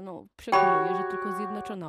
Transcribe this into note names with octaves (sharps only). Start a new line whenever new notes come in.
F#4 G4 C#5 G5 B5